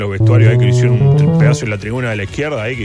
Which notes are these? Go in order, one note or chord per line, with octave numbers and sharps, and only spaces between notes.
A2
B2
C#3
D3
E3
D3